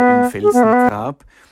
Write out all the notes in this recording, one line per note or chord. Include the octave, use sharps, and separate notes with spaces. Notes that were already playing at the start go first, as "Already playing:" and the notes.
Already playing: B3
G#4
B3
A3
B3